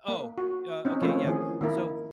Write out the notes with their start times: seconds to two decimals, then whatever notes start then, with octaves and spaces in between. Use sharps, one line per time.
0.08 A#3
0.38 F#4
0.85 C4 C#4 D#4
1.02 F3 A3 A#3 C4 C#4
1.25 D#3 E3 G#4
1.61 D#3 A#3 E4 A#4